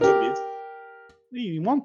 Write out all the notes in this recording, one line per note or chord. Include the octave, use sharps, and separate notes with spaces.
G4 A#4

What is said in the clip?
né? sobre isso. E em One